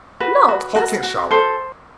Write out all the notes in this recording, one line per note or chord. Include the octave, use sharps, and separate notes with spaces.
F#4 B4
F#4
F#4
F#4
A4 C5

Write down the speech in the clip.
No. hulk can't shower